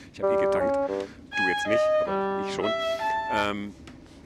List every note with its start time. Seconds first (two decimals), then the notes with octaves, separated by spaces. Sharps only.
0.23 G3
0.60 C#4
0.89 G2
1.33 G#5
1.68 D#5
2.09 G3
2.61 E5
3.01 A5